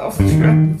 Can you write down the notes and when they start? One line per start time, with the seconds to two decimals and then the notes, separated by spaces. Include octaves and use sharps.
0.20 G2
0.32 D#3
0.44 D#3